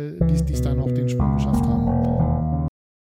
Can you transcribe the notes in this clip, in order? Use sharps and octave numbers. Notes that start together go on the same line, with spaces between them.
C#2 E3
B2
B2
C#2
E1 A#3
E1
D#2
C#3